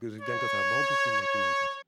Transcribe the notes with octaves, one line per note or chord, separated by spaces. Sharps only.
C#5
C#5